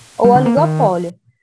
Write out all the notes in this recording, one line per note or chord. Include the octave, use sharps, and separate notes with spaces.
G3
D3
A#3
D#3